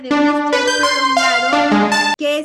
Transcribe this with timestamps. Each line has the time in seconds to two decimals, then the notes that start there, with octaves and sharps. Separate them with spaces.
0.11 D4
0.53 B4
0.67 G6
0.83 C6
1.17 F5
1.53 D4
1.71 G#3
1.92 A5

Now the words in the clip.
de un estrés prolongado que